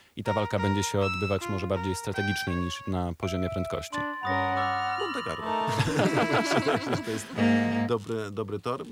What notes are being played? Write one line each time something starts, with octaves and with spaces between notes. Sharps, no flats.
A#4
A#4
E6
F4
A#4
G5
C#5
E5 D7
D4 C6 A6
G2 C#4 A#4 F#5 B5 D#6 A#6
D6 E6 F6 A6
F#7
A3 D#4 A#4 A5
E4
G#2 A#3